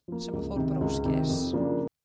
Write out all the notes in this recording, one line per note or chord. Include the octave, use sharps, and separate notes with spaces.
F3 A#3
C#2
C3 D#3
C#2
C3 D#3
F2
C#3 F3 A#3 D4